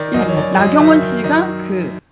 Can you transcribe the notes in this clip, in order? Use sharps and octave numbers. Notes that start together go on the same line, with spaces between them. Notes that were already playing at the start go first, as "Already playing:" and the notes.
Already playing: D#3 D5
F#2 D#5
C#5
F#2 D5
F#2 D#5
D#3 E5
D#3
D#3 D#5